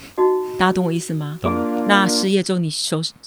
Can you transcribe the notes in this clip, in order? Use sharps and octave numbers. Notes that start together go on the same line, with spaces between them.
D#4 F#4 D#5
A#3 D4 F4 G#4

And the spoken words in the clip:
大家懂我意思吗？懂。那失业之后，你手